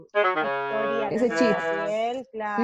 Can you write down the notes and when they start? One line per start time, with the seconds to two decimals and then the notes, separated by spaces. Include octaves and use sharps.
0.13 G#3
0.23 F#3
0.34 D#3
0.43 C#3
1.31 E3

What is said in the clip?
esta historia en nuestra piel, claro.